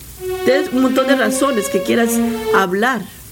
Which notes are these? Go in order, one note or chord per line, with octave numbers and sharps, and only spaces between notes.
F#4
C4
C#5
A#3
A4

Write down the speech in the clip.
Tienes un montón de razones que quieras hablar